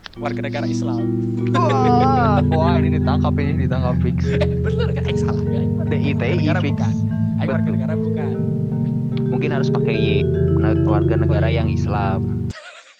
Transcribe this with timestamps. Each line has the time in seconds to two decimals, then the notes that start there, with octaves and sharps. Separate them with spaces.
0.16 A#2 G3 B3 F4
0.57 A#2 G3 B3 E4
0.84 E4
0.98 A#2 G3 B3 F4
1.39 A#2 G3 B3 F#4
1.52 G4
1.65 G#4
1.79 F2 D3 G3 B3 A4
2.20 F2 D3 G3 B3
2.60 F2 D3 G3 B3 G4
3.02 F2 D3 G3 B3
3.42 E2 C3 F3
3.83 E2 C3 F3
4.24 E2 C3 F3 G#4
4.64 E2 C3 F3 A4
5.05 G#2 D#3 G3 A#3 G#4
5.46 G#2 D#3 G3 A#3 A#4
5.86 G#2 D#3 G3 A#3
6.27 G#2 D#3 G3 A#3
6.68 A2 E3 A3
7.09 A2 E3 A3
7.49 A2 E3 A3
7.90 A2 E3 A3 A4
8.03 A#4
8.17 G4
8.31 C3 D#3 G3 A#3
8.71 C3 D#3 G3 A#3
9.12 C3 D#3 G3 A#3 G4
9.26 G4
9.39 F#4
9.53 C3 D#3 G3 A#3 G4
9.67 G#4
9.81 A4
9.94 F2 C#3 E3 G4
10.07 G4
10.20 F#4
10.34 F2 C#3 E3 G4
10.48 E4
10.62 E4
10.75 F2 C#3 E3 E4
10.89 F4
11.02 F#4
11.16 F2 C#3 E3
11.56 A2 F#3 A#3
11.97 A2 F#3 A#3 G4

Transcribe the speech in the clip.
warga negara Islam. Wah, wah ini ditangkap ini ditangkap fix. Eh, bener kan? Aing salah enggak? DITI negara fix. bukan. Aing warga negara bukan. Mungkin harus pakai Y. Oh, warga oh, negara iya. yang Islam.